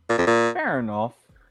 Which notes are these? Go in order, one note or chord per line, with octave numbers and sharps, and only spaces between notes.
A#2
F2
A#2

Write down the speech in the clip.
Fair enough.